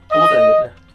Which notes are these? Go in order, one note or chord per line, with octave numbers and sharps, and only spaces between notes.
D#5